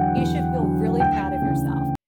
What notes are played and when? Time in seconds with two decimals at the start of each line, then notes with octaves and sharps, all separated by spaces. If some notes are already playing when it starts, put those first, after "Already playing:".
Already playing: E2 D3 F#3 F#5 G5
0.17 E2
0.59 D3 F#3
1.00 D2 G5
1.42 C#3 E3